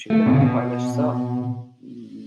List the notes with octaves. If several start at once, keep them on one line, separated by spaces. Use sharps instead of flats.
A3
B2
C#3
B2